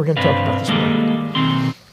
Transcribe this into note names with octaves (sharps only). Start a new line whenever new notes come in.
G2 C3 C4 D4 B4 F5
D#3 G3 G#3 A#3 A4
B1 D#3 C4 C6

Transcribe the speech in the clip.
we're going to talk about this morning.